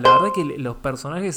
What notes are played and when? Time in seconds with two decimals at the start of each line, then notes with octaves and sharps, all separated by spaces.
0.05 C5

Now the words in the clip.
la verdad que los personajes